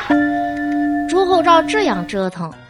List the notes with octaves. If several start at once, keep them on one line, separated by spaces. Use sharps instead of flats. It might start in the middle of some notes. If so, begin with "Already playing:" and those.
D4 F5 A6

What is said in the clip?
朱厚照这样折腾。